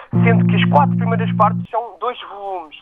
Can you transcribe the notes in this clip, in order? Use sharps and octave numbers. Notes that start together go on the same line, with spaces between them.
A#2 F3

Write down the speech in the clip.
sendo que as quatro primeiras partes são dois volumes.